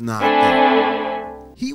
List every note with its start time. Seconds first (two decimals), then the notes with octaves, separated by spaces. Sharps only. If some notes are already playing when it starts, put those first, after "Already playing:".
0.21 A3 C4 D4 A4 G#5 B5